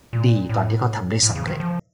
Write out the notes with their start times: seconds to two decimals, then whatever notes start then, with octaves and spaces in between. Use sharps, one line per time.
0.13 A#2
0.49 A2
1.23 A2
1.35 C#3
1.47 D#3
1.60 F3